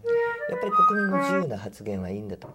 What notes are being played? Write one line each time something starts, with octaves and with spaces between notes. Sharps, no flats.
A#4
D5
B4
D#6
G6
C#4